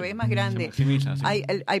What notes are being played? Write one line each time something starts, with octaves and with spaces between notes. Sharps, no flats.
A#2
C#3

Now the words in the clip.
ves más grande. Maximiza, sí. hay, hay